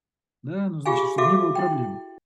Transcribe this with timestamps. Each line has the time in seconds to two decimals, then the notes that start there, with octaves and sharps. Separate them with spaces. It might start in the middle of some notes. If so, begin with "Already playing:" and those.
0.86 F4 G4 G#4 F5 G#5
1.18 F#4 G#4 A4 E5 F5 D6
1.55 E4 G5